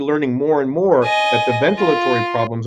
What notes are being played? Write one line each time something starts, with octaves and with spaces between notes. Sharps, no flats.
D#5 G#5
F4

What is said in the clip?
learning more and more that the ventilatory problems